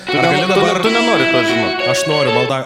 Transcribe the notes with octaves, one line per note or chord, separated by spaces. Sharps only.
F#4
E4
E4
F#4
C#5
C#5
A4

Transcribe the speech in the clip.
Tu, Ar gali tu, dabar... ne, tu nenori to žinoti. Aš noriu, malda.